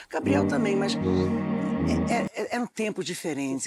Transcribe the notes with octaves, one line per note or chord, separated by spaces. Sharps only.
G2 D#3 G3 A#3 C#4
F#2
E2